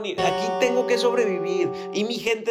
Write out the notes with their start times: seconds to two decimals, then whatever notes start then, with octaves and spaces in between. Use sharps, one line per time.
0.18 F#3 G4